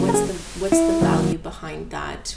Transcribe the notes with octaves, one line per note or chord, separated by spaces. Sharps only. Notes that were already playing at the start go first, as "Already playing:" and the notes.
Already playing: C#3 F#3 A#3
A#4
G#4
E4
F#2 D#3 F#3 A#3